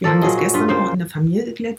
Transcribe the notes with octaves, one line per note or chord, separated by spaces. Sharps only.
F3 A#3 A4 D5
A#2 F#3 G#4 D#5
F#4
G2 F4 B4
C#3 A#3 C5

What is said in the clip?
Wir haben das gestern auch in der Familie geklärt.